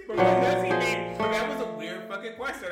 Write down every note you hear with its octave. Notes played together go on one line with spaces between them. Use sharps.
A#2 F3 F#3 B3
F3 G#4 C5 D#5
A3 D#5